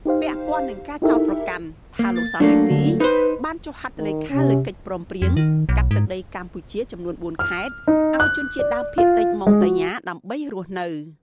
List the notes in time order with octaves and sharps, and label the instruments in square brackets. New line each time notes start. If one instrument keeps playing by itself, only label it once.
[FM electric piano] D#4 G4 C5 F5
D#4 E4 G4 A4 A#4 E5
[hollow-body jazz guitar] A#3
[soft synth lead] A6
[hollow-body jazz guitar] F#3 A3 A#3 [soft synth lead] D4
[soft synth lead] D3
[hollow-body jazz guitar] D#4 C5 [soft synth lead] B4
[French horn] D#3
[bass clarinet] C3 [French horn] C#4
[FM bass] F2
D#3
B1
G#2
[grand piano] F6
D#4
F#6
D5
F4
G#3
F#4